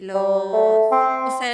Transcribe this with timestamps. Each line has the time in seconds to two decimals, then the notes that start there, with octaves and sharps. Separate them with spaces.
0.14 G3
0.53 A3
0.91 C4